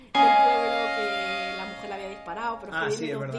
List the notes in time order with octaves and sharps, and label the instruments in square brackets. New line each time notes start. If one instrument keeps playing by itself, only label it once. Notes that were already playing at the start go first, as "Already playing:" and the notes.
[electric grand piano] C#4 C7 [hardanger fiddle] D#5 F5 [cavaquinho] G#5 D#6